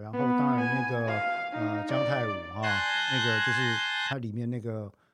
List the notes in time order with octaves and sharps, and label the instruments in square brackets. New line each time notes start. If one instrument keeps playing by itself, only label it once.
[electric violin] B3
G#5
F5
D#4
D5
[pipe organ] G#5 A5 C6 F#6 G6 A#6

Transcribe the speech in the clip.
然后当然那个呃姜太武哈，那个就是他里面那个